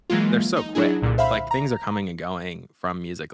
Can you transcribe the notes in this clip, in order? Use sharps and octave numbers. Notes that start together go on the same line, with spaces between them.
E3 F#3 G#3 A#3 F4
D#4
F#3 D4 E4 G#4
C2 A#2 D3
C5 E5 F5 B5
A#5